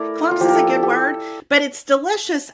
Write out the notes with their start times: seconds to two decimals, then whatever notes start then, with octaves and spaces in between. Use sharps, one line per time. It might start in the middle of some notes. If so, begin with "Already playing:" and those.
Already playing: A3 E4 A#4 D5 G5
0.31 F4
0.40 F3 A#3 E4 G4
0.48 A#4
0.55 A4
0.68 A4
0.83 G4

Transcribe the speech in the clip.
Clumps is a good word, but it's delicious.